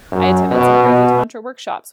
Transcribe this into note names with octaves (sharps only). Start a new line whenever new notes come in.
F#2
B2
B2